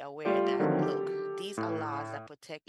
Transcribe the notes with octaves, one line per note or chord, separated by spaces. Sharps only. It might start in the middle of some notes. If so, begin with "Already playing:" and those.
G3 A3 F4 G4 D5
D3 D#3 F3 F#3 A3 C4
G4 A4
A2